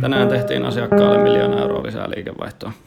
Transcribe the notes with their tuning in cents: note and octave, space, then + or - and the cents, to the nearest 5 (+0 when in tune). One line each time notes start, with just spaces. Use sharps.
G#3 -35
G#3 -40